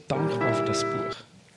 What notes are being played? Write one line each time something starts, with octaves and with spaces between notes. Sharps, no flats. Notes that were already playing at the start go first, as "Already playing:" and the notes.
A#2 G3 A#3
E4 E5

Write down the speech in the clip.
dankbar für das Buch.